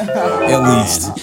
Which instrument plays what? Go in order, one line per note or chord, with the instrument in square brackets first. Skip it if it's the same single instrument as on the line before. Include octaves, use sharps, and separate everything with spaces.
[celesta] C5 E5
A4 E6
E4 G4 C#5 E5 D#7
A5 D#6
G4 G#4 D#5 F#5 D6 F6